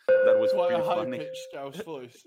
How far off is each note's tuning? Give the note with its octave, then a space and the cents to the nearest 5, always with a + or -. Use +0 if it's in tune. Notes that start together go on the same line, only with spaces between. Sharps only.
C5 -10